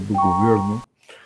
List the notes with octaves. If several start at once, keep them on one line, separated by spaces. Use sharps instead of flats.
G5 A#5 C#6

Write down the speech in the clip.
do governo